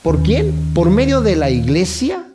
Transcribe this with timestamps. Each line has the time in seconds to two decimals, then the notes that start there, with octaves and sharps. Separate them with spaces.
0.08 D#2 D#3 C#4